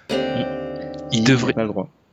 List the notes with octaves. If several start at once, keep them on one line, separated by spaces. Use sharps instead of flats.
D#2 D3 C4 G4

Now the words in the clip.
Mm. Il devrait, pas le droit.